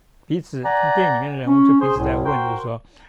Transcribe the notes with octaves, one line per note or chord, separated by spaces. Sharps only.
D5 F#5 G#5 A#5
C#4
G#4 C5
C2 A2
F#4 A#4 C5 G5